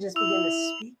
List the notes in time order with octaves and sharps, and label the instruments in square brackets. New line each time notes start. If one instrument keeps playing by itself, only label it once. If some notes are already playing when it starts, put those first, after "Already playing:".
[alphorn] E4 [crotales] E6 F7